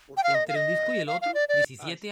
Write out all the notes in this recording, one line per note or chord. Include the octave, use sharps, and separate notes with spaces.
G5
F5
D#5
F5
D#5
F5
F5
D5
D5